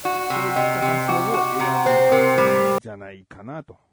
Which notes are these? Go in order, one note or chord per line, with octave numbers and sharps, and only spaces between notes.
F#4 D5
C3
C3 D#5
C3 C6
F#4 D6
F#4 D6
C3 A#5
C4 C5
C3 A#4
G3 C5